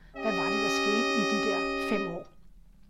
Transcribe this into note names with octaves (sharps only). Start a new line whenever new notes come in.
C#4 G4 D#5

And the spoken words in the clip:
Hvad var det, der skete i de der fem år?